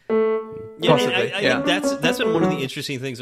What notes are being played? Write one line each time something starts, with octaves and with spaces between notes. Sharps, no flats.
A3
A3
B3
C#4
C#4
D4
C#4
B3
A3
E3
F#3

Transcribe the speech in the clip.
Yeah, Possibly, I, I yeah. think that's that's been one of the interesting things.